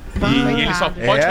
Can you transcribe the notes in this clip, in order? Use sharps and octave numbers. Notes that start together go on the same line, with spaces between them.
G3
E3
C#3